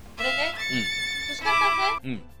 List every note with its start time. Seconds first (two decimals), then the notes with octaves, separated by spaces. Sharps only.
0.17 E5 F5
0.56 A6 C#7
1.41 E4 D6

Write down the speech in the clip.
これね、うん。としかずさんね、うん。